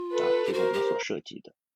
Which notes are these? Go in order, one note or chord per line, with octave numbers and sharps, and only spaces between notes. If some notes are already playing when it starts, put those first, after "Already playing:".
Already playing: F4
A4 B4
G4
F#4 A#4 C5
G4